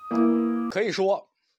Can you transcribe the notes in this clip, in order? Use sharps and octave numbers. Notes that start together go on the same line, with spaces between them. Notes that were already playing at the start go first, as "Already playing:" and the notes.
Already playing: D#6
E3 A#3 E4